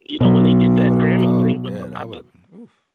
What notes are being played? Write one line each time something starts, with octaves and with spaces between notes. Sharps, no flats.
B2 F#3